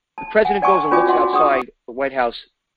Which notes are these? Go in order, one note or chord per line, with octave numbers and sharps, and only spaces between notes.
A5
F#5 G#5
D5 F#5 G#5 A5 C#6
C#4 F4 F#4 D5 G#5 D6
D5 D#5 F#5 C6
D4 G#4 F#5 C#6 D#6